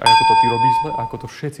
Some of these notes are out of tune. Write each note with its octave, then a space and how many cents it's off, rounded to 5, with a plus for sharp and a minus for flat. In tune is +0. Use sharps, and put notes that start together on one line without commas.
A5 +40